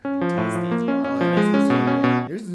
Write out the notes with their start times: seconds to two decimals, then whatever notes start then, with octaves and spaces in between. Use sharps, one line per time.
0.05 C#4
0.21 F3
0.38 A2
0.55 F3
0.71 A#3
0.88 C#4
1.04 C#4
1.21 F3
1.37 G#3
1.54 C#4
1.70 B2
1.87 C#4
2.04 B2